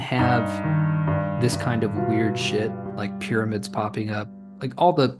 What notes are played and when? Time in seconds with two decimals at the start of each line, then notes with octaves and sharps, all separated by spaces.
0.19 G2 D#4
0.64 D#3
1.07 G2
1.52 G2
1.97 B2 F4
2.41 G3
2.86 G3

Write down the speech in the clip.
have this kind of weird shit like pyramids popping up, like all the